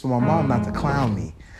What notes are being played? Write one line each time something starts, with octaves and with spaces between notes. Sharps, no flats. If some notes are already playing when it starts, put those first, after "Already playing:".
F2 A2 G#3
A1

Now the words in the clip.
for my mom not to clown me.